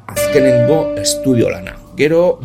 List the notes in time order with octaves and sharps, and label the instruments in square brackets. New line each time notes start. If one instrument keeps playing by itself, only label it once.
[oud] D4 D5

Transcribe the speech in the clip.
azkenengo estudio lana. Gero